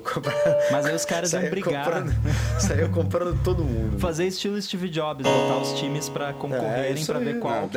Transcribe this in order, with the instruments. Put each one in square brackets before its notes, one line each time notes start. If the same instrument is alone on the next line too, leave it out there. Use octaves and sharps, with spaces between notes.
[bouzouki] A4 A#4 D5
[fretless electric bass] C#2 A2
G2 F3 F#3
D1 C2 G2
[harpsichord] C#3 B3 C#4 D#4